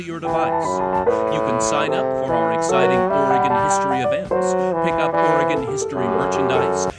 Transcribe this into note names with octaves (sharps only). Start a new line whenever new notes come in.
E3 G5
G5
A5
F#2 B5
A5
A5
A2 B4
C3 A4
E3
F#3 A4
B4
G5
G3 E5
F#5
B5
G3 A5
G5
F#5
D5
F#3 C5
E3
E3 D5
C5
A4
G4
A4
F#2 G4
G4
A4
G4
A4